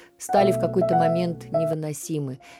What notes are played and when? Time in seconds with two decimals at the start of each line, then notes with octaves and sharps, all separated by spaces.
0.29 F#5
0.37 B1 B2 A3 E5
0.81 E5
0.93 F#5
1.03 E5
1.54 E5